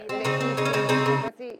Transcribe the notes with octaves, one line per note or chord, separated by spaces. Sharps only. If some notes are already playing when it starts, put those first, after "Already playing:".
C4
C#3 C4 D#4
C4
C#3 D#4
C#4
C#3 C4 D#4
C#3 C4 D#4
C#3